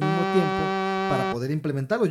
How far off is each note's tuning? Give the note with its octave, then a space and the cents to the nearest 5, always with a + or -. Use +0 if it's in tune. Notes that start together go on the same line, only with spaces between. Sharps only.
G3 -40